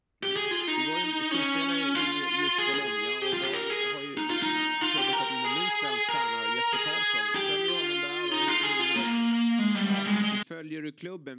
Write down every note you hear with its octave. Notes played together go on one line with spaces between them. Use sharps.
G4
G#4
F4
D#4
C#4
F4
G#4
G#4
G4
F4
G4
A#4
G#4
D#4
F4
D#4
F4
G4
A#4
G#4
A#4
G#4
G4
F4
D#4
F4
G#4
F4
A#3
G#3
G3
G3
G#3
G#3